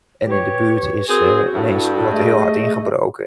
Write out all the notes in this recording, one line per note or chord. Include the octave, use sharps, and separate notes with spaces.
G4 B4 C#5
C4 F#4 G#4 A#4
G2 E4 A4
A3 G#4 D#5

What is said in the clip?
En in de buurt is uh, ineens, wordt er heel hard ingebroken